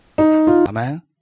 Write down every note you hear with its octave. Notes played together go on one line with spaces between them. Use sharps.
D#4
F4